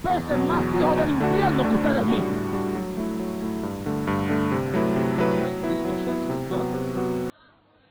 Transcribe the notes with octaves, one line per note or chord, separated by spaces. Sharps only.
E2
B2 F#3
E2
B2 F#3
D2
D3 A3 D4 F#4
D2
D3 A3 D4 F#4
A2
G3 D4 F#4
A2
G3 D4 F#4
F#3
A3 E4
F#3
A3 E4
G2
D3 A3
G2
D3 A3
C3
F#3 A3 E4 B4
C3
F#3 A3 E4 B4
F#3
B3 E4
F#3
B3 E4
C3
F#3 B3 F#4
C3
F#3 B3 F#4